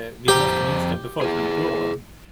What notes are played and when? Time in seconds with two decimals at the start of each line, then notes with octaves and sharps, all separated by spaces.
0.28 F2 G4 C5 A#5
1.21 E4 G#4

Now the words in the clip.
vi måste minska befolkningen på jorden.